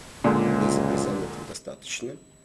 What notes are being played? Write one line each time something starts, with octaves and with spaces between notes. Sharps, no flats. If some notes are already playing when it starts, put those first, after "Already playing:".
C#2 A#2 D3 G#3